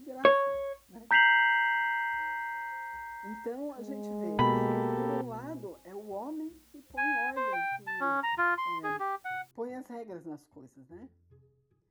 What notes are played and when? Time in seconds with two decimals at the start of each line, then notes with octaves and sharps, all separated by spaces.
0.25 C#5
1.11 A#5 G6 B6 C7 F7 F#7
3.78 G#3
4.39 B2 A#3 G4 A4 B5
6.97 G#5
7.36 C5
7.53 G5
7.87 A5
8.00 C#4
8.23 A#5
8.38 F4
8.58 C6
8.84 G#4
9.00 G4
9.25 F#5